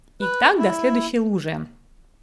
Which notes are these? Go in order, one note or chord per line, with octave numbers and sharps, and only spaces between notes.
B4
E4